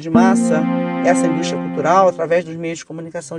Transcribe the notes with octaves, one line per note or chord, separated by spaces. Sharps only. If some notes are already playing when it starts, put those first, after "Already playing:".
F3 A#3 C4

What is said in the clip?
de massa, essa indústria cultural, através dos meios de comunicação